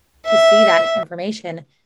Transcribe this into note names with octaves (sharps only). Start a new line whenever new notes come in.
E5